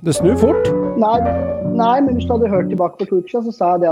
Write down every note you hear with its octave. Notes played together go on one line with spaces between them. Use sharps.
D5
F2 C#5
G#4
A4
B4
D3 F#3
C#5
F2 F5
D5
C#5
D5
D3 F#3
F2
D3 F#3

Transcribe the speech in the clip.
Det snur fort. Nei, nei, men hvis du hadde hørt tilbake på to uker siden, så sa jeg det